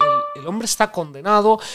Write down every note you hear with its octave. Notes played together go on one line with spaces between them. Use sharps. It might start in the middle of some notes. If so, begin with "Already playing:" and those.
D5